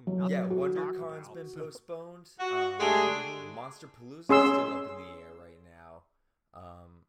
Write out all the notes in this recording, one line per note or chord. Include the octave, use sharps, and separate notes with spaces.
F#3
F#4
F#4
G#3 A3 D4 G4 G#4
C#4 G#4 C6 E6